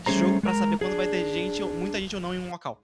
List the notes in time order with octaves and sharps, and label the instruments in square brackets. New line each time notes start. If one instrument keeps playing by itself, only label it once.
[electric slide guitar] G3 A3 C#4 G#4 C5 A#5
G#3 A#4 A#5
D4 G#4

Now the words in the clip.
de jogo pra saber quando vai ter gente, ou- muita gente ou não em um local.